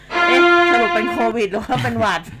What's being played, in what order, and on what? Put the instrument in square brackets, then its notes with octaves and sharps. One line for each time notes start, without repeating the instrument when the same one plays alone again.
[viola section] F4